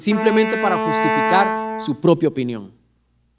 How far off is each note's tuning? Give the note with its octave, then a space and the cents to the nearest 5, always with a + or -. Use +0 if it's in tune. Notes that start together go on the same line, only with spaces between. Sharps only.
A3 +0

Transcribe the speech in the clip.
simplemente para justificar su propia opinión.